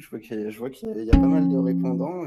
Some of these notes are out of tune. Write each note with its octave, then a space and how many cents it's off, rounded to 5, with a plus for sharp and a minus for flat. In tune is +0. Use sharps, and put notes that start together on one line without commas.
F3 +0 C#4 -30